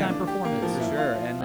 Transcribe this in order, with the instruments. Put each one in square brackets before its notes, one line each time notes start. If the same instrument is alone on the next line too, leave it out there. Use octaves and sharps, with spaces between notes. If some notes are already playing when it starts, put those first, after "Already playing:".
Already playing: [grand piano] E3 A3 F4
D4
G4
A#3
F3
E4
F4
F3